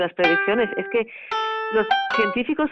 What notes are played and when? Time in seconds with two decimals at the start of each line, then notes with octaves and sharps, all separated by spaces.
0.24 G4
1.31 A4
1.91 G5
2.10 C#5 F#6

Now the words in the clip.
las predicciones es que los científicos